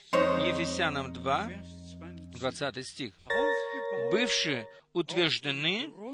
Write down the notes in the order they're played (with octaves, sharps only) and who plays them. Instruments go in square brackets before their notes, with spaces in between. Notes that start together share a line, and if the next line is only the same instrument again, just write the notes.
[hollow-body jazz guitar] F2 G#3 D#4 [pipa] C5 C#5 D#5
[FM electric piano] A#4 C#5 A6 A#6